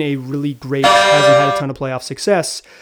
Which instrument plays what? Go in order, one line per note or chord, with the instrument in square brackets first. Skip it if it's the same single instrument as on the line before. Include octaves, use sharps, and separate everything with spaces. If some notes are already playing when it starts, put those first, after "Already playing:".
[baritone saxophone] G3 [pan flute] D5 [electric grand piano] F5